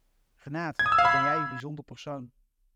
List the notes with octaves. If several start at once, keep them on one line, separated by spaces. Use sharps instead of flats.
G#6
D#6
E6
F5
B5